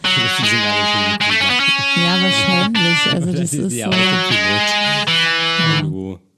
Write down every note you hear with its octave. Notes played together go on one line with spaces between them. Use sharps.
F#3
G#3
G#3
A3
C#4
B3
C#4
D4
F#3
G#3
E3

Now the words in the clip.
Die sind alle schon im Koma. Ja, wahrscheinlich. Also Oder das sind ist die so, Autopilot. Ja. Hallo.